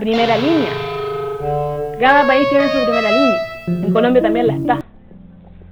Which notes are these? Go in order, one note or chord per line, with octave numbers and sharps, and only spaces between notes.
G#4 A4 F5
D3
C#5
D#5
E5
F3
F#3
D#5
E4
C#3
D4